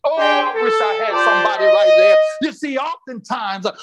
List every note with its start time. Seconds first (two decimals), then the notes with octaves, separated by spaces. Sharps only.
0.17 D4 G4 G#4 G5 G#5 C6
0.55 A4
1.11 F4 G4 C5 D5 A5
1.57 D#5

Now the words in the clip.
Oh, I wish I had somebody right there. You see, oftentimes